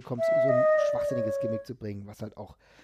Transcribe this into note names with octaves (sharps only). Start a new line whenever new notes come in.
E5
D#5
D5
C#5